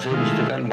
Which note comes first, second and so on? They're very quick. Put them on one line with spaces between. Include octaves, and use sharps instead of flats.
D#3 F4 G#3 E4 A3